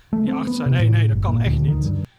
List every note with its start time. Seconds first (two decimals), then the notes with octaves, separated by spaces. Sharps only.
0.13 A3
0.28 C4
0.47 B3
0.66 C3
0.79 A2
1.12 G1
1.28 A#2
1.46 D2
1.68 D#3
1.85 G2